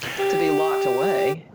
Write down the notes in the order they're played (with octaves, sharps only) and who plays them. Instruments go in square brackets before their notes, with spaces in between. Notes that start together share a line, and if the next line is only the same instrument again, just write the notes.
[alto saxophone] G4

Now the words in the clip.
to be locked away.